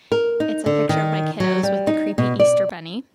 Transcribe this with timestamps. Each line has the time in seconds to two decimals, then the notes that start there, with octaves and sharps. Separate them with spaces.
0.12 A#4
0.40 D#4
0.66 D3
0.89 D#3
1.40 F#3
1.63 G3
1.87 D#4
2.18 B2
2.40 D5